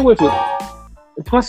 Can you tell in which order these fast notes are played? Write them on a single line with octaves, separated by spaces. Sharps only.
G#5 C#5 D6 A#5 G5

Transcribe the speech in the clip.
with it. Plus,